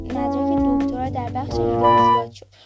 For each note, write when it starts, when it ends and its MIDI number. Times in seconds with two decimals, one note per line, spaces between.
0.13 0.96 61
1.48 2.26 46
1.82 2.17 74
1.82 2.17 83